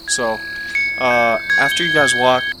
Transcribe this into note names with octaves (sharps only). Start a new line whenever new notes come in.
G#6
C#7
G6
G#6
G7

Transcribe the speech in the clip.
So uh, after you guys walk